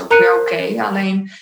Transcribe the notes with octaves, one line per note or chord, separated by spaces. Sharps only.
A#4 A#5 F#6 C#7 D#7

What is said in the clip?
ook weer oké. Alleen